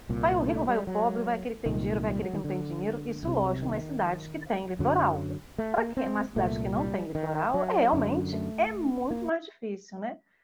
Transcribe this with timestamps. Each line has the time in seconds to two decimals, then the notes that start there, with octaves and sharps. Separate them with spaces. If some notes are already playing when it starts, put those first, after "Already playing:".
0.09 C2 A#2
0.48 A3
0.69 G3
0.87 F#3
1.66 C2 A#2 D#3
2.11 G3
2.23 F#3
2.33 D#3
2.44 D3
3.23 C2 C3
3.62 D#3
4.79 F#2 D3 F#3
5.58 A3
5.78 A#3
5.97 C4
6.36 C2 A#2 A3
6.76 G3
7.15 D#3
7.54 F#3
7.93 F#2 D3
8.33 A3
9.11 A#3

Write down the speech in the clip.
Vai o rico, vai o pobre, vai aquele que tem dinheiro, vai aquele que não tem dinheiro. Isso, lógico, nas cidades que têm litoral. Para é uma cidade que não tem litoral, realmente é muito mais difícil, né?